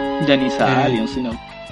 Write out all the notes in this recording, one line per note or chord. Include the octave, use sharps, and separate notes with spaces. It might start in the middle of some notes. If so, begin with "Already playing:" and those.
Already playing: C#4 G#4